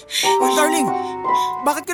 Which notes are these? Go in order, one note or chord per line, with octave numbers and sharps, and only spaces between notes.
G4 A#5
C4 G5 C#6 E6
F#4
B5 C6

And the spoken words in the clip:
Darling, bakit ka